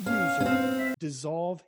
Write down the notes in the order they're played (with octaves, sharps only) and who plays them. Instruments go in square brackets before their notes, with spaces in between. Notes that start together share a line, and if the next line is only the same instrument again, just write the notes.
[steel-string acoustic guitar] C#4 [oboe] F5
[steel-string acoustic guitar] C#4
C4
[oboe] E5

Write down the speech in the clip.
user dissolve